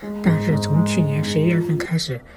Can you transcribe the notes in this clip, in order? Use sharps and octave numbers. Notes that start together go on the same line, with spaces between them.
G#3
G#2
G#2
G#3
G#3
G#2
F3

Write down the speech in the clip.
但是从去年十一月份开始，